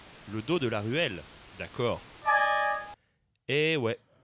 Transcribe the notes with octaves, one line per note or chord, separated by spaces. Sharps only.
D5 D#5 G#5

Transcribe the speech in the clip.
Le dos de la ruelle, d'accord. Eh ouais.